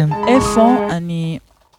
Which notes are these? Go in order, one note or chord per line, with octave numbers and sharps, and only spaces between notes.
G#3 A5
B5
C#6
D#6
A5